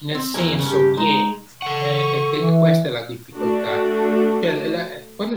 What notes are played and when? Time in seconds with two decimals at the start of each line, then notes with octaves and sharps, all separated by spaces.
0.15 C4
0.34 E2 A#3 G#5
0.59 G2 C#3
0.70 G4
0.97 G#3 D#4
1.62 A4 F#5 C#6
2.40 E3
3.36 A3 D4 F#4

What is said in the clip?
nel senso che eh, eh, questa è la difficoltà. Cioè, la, quando